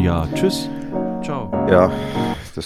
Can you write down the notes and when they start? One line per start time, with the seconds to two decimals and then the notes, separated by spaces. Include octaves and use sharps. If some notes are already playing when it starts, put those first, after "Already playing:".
Already playing: D#2 C#3 A#3 F#4
0.31 D#3 A#3 C#4 F#4 D#5
0.92 F#3 A#3 D#4 F#4 C#5
1.53 C#2 C#3 A#3 F#4 C#5
2.14 A#2 F#3 D#4 F#4 A#4